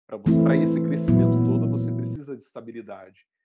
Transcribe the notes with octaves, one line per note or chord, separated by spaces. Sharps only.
E3 A3 C4 E4
A#2 F#3 B3 E4